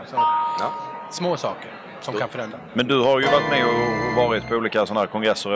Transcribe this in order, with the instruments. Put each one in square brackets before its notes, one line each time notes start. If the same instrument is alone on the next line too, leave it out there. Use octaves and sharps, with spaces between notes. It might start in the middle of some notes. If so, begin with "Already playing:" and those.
[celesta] A#5 D#6
[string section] B1 A3 C7 [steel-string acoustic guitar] D#3 [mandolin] F4 B4 [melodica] D5 B5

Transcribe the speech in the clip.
Så, Ja. Små saker som kan förändra. Men du har ju varit med och och varit på olika sådana här kongresser och